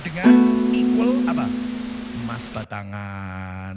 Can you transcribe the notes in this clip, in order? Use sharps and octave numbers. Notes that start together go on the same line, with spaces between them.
A3 B3 F#4